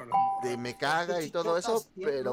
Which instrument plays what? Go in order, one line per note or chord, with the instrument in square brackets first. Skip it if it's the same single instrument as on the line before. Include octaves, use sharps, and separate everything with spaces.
[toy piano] G5 B5